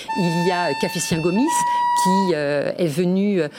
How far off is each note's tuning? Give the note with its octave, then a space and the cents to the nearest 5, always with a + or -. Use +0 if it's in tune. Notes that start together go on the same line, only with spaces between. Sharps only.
A5 +25
B5 -40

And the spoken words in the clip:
Il y a Cafécien Gomis, qui est venu